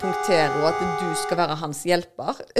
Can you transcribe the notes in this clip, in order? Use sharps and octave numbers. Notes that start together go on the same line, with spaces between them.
G4 G#4 F#5